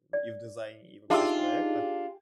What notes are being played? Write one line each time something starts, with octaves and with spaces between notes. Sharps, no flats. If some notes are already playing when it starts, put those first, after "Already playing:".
D5
D4 D#4 F4 G4 G#4 E5 C6 E6